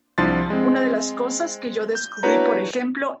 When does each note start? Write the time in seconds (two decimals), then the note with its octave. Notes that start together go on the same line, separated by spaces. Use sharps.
0.18 C2 F3 D4 E4 C6 A6
0.50 G#3 C4
1.95 G6
2.23 D4 E4 F#4 B4 C#5 A#5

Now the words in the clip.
Una de las cosas que yo descubrí, por ejemplo,